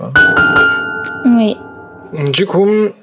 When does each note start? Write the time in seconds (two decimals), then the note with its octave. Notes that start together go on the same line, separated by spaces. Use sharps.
0.16 F#6
0.37 F6
0.56 F6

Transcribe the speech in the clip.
Hein. Oui. Du coup,